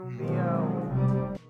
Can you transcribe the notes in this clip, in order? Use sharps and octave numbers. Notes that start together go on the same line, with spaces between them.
B2 D#3 F3 F#3 G#3 C4
F1 C3 G3